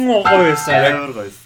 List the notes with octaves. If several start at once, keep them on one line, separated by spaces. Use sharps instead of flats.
F#5 A5 E6 F6 G6 C7
E5 F#5 A#6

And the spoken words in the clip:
гоё. байсан. Яг Амар гоё.